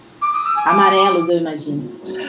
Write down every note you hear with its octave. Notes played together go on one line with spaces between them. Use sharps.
D6
D#6
E6
G#5
D6